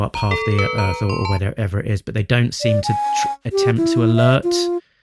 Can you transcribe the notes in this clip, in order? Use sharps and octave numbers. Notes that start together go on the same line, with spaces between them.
A#5
A4
B4
A#5
C6
A5
D5
G#5
G4
E4
E5
F4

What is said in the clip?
up half the earth or, or whatever it is but they don't seem to tr- attempt to alert